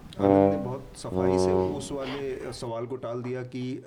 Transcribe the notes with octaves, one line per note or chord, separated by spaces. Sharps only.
G2
F#2